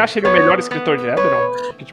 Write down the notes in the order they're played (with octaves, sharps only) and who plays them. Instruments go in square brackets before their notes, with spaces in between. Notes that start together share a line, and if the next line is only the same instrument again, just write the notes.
[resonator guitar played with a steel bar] B3 [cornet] C#5
[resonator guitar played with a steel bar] B3
[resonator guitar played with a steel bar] B4 [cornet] C#5